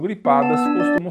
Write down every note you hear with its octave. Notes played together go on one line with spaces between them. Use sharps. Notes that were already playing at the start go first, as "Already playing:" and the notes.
B3
A5
E6
D4
D5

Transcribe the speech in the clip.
gripadas, costumam